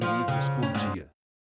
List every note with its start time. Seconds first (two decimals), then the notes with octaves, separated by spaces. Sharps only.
0.01 F3
0.28 C#3
0.63 C#4
0.75 G#2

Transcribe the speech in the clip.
livros por dia.